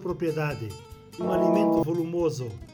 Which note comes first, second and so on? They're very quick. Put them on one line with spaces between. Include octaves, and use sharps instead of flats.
A3 D#3 E3